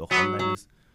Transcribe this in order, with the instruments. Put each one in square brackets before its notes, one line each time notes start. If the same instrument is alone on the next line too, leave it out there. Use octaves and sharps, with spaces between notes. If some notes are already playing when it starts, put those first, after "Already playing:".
[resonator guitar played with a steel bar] F#3 [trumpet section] B3
[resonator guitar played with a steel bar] F#3